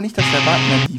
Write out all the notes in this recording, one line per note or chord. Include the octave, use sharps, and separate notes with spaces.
C3 G#4